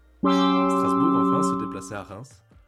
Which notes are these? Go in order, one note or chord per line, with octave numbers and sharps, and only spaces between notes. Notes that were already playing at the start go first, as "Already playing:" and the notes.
F#3 C#4 G4 C6 D6 E6